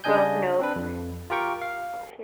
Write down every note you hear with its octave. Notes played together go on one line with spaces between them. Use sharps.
C#3 G3 D4 D#5 G#5 G6
C4 D4 B4
F2
F4 G4 A#4 G5 C#6
F5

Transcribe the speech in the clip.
both nopes. She